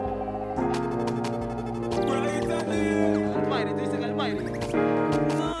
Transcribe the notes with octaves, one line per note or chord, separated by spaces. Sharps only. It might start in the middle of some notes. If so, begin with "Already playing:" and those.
Already playing: G2 G#3 C4 G4
G#2
C3 F3 A#3 F4 G#4
A#2
G3 D4 G4
A#2
G#2
G2 D3 G#3 D#4
G#2
A#2
D#3 A#3 F4 G#4
D3